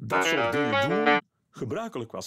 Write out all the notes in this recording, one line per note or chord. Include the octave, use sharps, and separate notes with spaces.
F#2
E3
A#2
D3
C#4
D3
D3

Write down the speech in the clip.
dat soort dingen doen gebruikelijk was.